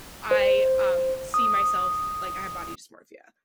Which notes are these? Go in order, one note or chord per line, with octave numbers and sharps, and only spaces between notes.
C5
D#6